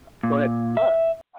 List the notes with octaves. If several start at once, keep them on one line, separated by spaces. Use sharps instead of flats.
A#2
E5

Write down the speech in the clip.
go ahead. Look,